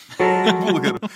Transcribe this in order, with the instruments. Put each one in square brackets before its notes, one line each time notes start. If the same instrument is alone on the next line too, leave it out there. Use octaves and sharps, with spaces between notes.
[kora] F#3 G#3 A4 A#4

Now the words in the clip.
em búlgaro.